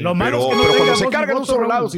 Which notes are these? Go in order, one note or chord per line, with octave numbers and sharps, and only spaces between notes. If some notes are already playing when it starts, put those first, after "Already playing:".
G#4 C#6